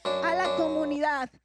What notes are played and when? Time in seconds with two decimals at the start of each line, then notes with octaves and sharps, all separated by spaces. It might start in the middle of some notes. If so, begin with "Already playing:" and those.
0.05 F#2 D4
0.45 F#2 D4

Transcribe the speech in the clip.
a la comunidad